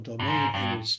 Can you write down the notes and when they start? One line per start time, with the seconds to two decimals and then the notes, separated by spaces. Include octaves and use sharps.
0.19 G2
0.27 G#2
0.54 G2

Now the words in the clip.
domain, and it's